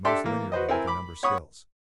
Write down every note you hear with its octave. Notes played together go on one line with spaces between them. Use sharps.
D4 G4 A4 E5 C6
E3 A#3
F#4 B4 C5 D#5
C4 E4 A#4 G#5
B5 D6
C#5 F#5 B5 C#6 D#6